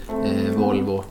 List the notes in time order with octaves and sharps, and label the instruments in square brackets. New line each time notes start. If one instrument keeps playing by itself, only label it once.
[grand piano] A3 C4
B3
C4